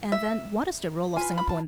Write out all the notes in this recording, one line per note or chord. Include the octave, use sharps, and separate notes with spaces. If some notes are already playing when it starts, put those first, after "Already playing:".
E5
F4 B4 G#5
B5
A5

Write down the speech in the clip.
And then what is the role of Singapore in